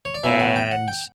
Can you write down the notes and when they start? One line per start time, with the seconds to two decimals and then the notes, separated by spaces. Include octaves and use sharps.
0.05 C#5
0.15 D5
0.24 B2 F#3 C#4 E4 E5
0.40 F#5
0.56 G5
0.71 F#5
0.88 G5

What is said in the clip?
and